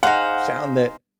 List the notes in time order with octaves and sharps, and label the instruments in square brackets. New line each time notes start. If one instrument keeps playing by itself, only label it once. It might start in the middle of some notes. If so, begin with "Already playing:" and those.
[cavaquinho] D#4 G#4 C5 F5 [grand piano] F#5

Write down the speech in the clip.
found that